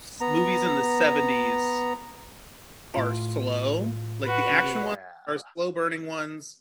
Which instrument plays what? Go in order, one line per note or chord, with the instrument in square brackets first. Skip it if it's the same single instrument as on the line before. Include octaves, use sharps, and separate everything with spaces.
[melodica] B3 A#5
[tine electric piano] A2 F4
[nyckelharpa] F#4 B4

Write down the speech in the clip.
movies in the '70s are slow. Like the action ones are slow burning ones.